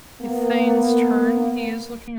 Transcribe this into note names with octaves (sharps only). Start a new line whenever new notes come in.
A#3 B3